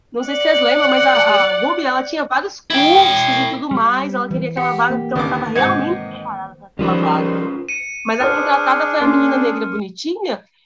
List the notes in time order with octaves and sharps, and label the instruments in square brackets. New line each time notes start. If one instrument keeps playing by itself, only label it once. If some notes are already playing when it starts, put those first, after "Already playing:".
[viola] D5 F#5
[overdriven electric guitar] E4 G5
[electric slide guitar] G3
[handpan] E3
[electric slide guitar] G4 [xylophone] F#5
[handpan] A#3
[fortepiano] A1 D2 D6 [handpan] D#3 B4
[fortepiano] G#2 C3 [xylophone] C5 F#5 G#6 [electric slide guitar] D#5
[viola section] D#3 D#4 C5 [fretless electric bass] F3 G3 [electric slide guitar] C#4 F4 B4
[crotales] C#7 D#7
[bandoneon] D4 G#4 [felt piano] B4 C5 [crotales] F6
[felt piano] A#3 C#4 C6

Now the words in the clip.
Não sei se vocês lembram, mas a, a uhum. Ruby ela tinha vários cursos e tudo mais. Ela queria aquela vaga porque ela estava realmente preparada para aquela vaga. Mas a contratada foi a menina negra bonitinha,